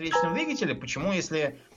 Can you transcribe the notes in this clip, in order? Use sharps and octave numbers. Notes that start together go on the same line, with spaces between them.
B4 G#5 A#5 E6 G#6